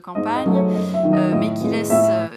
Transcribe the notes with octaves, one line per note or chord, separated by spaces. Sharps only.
G#2 D#5
D#5
F#3 A3
C#5
F#2 D#5
E5
D#3 F#3
D#5
A2 D#5
E3 G#3
A2 E5